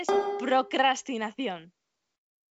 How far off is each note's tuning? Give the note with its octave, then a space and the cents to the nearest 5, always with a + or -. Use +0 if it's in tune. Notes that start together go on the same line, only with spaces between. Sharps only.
G4 +45